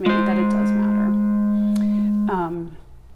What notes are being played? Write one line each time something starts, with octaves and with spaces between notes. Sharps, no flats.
G#3 C5